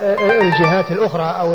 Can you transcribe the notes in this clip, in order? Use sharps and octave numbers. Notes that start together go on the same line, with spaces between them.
C6
G5
A#5
A5
D6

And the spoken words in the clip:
الجهات الأخرى أو